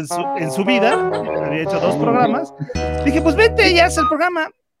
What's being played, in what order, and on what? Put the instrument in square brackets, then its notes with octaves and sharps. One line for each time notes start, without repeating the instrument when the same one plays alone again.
[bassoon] F3
C#4
C3
G3
F#4
G#2
D#2
G3
F2
C#3
[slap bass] D#2 [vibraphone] B4 D#5 F#5
[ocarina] D#6